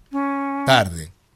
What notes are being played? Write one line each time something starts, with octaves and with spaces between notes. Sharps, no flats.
C#4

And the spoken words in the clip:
tarde.